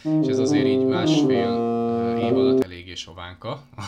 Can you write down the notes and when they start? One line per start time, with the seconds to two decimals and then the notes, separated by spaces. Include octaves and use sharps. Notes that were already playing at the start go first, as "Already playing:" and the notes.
0.05 D#3
0.22 C3
0.37 C3
0.48 D3
0.58 C3
0.94 F3
1.04 D#3
1.14 D3
1.24 C3
1.34 A#2
2.22 A#2
2.31 C3